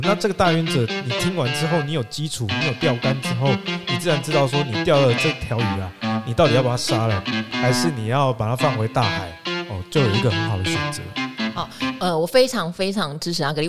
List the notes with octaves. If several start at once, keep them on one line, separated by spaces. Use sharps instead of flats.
F3
E3
F3
G3
G3
F3
D3
B2
C3
B2
A2
F3
G3
F3
F3
E3
F3
F3
E3
D3
B2
C3
G2
A2
D3
E3
G2
B2
A2
B2
C3
E3
F3
G3
F3
G3
E3
E3
D3
C3
A2
C3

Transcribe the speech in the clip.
那这个大原则，你听完之后，你有基础，你有钓竿之后，你自然知道说，你钓了这条鱼啊，你到底要把它杀了，还是你要把它放回大海？哦，就有一个很好的选择。好，呃，我非常非常支持阿格力。